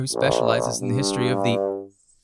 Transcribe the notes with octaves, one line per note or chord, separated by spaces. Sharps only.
A#1
G2